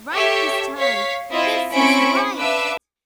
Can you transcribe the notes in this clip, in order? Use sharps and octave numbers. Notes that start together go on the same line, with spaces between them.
G4 A4 C#5 E5
C#5 F5 B6
C4 E4 F4 D#5
C4 C#4 E4 B5 C#6 D7
D4 B4 E5 F5 D6 E6